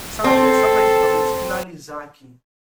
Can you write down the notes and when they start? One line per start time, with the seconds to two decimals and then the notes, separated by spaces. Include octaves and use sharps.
0.24 C4 A4